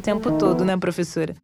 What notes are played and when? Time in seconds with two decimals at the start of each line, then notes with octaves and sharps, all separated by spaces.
0.10 A3
0.28 D#3 D#4
0.45 B3 E4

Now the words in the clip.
tempo todo todo, né, professora?